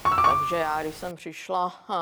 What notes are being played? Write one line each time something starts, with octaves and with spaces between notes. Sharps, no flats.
C#6
E6
D6
C#6
D6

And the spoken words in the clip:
Takže já, když jsem přišla